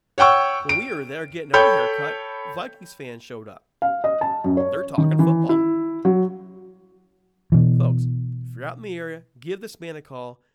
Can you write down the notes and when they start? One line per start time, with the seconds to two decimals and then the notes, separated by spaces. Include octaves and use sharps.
0.18 C#5 F#5 G5 C#6 E6
0.69 D7
1.53 A4 C#5 G5 B5 G6
3.82 F5
4.04 D#5
4.21 A5
4.44 F#2
4.57 C#5
4.98 D#3
5.19 E3
5.49 E4
6.05 F#3
7.52 B2 E3